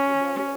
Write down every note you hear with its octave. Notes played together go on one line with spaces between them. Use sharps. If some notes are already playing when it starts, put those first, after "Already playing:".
Already playing: C#4